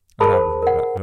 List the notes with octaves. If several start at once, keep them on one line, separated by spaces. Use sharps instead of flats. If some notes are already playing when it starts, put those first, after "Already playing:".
G#4 A#4 A5 B5 D#6
C5
A#4 F#5